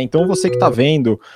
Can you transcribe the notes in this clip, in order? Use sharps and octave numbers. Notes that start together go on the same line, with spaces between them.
F#4
B2 B4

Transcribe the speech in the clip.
Então, você que está vendo